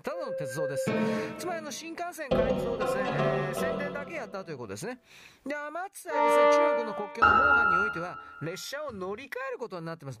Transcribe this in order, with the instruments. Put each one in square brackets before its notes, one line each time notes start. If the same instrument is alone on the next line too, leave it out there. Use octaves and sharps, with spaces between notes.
[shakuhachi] C5
[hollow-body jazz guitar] A3 D#4
[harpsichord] F#2 B2 E3 F3 C4 C#4
A#5
B3 C4 F4 F#5
D2 C#4 C#5 F#5 A5 B5
F3 E4 G4
F#2 E4 B4
[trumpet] D4 [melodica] A#4
[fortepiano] E6 F6